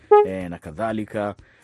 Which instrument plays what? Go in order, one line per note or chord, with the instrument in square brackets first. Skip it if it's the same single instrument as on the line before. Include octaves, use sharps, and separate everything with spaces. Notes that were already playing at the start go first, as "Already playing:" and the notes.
[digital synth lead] G#4